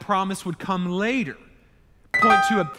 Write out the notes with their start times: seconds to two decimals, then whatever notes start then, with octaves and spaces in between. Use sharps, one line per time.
2.14 B6
2.22 D#6
2.30 G5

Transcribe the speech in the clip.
promise would come later, point to a,